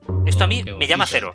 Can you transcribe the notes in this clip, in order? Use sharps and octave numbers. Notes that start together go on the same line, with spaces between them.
F#2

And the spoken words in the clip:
Esto a Oh, mí me llama cero.